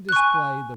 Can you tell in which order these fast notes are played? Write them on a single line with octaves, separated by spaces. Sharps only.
F#6 C#6 G#5